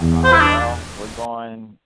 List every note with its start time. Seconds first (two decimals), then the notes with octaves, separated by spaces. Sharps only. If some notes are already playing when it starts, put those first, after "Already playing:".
Already playing: E2
0.24 C5
0.33 E4
0.40 D4